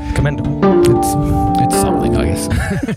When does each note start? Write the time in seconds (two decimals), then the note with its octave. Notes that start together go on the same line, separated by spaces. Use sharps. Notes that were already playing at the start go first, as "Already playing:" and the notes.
Already playing: D4
0.12 A#3
0.20 D3
0.33 E5
0.44 D3
0.51 A4
0.62 G3
0.71 F3 D4
0.89 G3
0.96 E3
1.09 G3
1.22 F3
1.28 G4
1.47 F3 C4
1.67 A3
1.73 G3
1.85 A4
1.98 A#2
2.04 F4
2.24 F2 E3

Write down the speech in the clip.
Commendable. It's it's something, I guess.